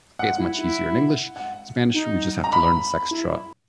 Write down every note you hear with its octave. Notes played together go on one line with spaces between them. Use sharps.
F#5
E4
E4
F#5
D#4
A#5
B5
E4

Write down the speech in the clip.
Okay, it's much easier in English. Spanish, we just have to learn this extra,